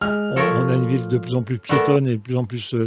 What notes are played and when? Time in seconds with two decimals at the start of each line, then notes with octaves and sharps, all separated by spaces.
0.01 G#3 F6
0.36 F3 A4 A#4 C#5
1.69 A3 B3 D4 A#4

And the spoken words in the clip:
On, a une ville de plus en plus piétonne et de plus en plus euh,